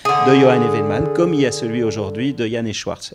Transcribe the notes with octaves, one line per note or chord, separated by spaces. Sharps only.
D3 G#4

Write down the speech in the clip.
de Johan Evelman, comme il y a celui aujourd'hui de Yann et Schwartz.